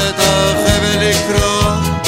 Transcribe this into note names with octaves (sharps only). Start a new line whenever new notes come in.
B3 G4 A4 D#5
A#1 F2 G#2